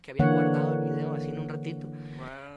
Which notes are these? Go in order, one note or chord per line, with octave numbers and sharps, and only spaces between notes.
D3 E3 A#3 C#5 F#5